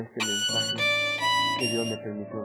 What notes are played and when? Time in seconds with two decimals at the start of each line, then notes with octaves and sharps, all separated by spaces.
0.20 F#6
0.78 D5
1.20 B5
1.61 F7